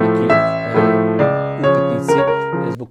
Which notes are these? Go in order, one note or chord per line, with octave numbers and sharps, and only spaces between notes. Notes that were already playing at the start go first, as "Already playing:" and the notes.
Already playing: A2 F3 A3
A1 E5
A2 F3 A3
C#2 D5
C#3 F3 C#5
C#2 A#4
C#5
A#4
C#3 F3